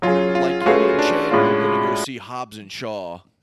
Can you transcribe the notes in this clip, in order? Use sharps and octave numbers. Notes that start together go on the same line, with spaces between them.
F#3 C#4 F4 G#4
F4
F4
A3 C#4 F#4 G#4 B4 F5
D4
A2 G#3 C#4 F4